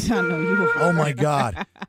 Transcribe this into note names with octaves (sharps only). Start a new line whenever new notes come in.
A#4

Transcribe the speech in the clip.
I know you are. Oh my God.